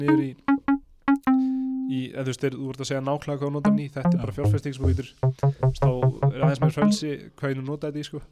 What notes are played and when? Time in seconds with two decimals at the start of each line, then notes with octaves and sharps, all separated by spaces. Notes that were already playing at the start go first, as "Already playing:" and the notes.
0.08 D#4
0.48 C#4
0.68 C#4
1.08 C#4
1.27 C4
3.65 G#3
4.05 F3
4.44 G#2
4.84 F2
5.23 C3
5.43 C#3
5.63 C3
5.82 C#3
6.03 C3
6.23 C#3
6.43 D#3
6.62 D#3
6.82 G#3